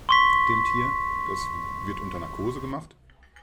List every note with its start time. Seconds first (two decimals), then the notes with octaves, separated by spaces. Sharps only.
0.09 C6 C#6 B6